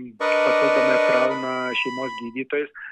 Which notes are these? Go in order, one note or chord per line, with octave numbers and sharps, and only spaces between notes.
D4 A#4 B4 D5 D#5 C#6
B5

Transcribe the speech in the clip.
papildomai apkrauna šeimos gydytojus,